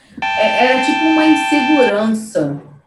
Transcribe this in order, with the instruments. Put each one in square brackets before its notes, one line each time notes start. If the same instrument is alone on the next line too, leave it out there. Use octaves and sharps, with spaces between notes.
[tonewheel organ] G5 A5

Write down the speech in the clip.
É, era tipo uma insegurança